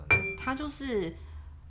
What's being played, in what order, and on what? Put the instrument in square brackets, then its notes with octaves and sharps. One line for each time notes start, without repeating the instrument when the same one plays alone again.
[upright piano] D7